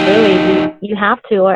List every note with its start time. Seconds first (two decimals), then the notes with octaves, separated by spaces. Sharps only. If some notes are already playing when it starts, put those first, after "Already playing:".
Already playing: F3 D#4 G4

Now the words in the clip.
really you you have to or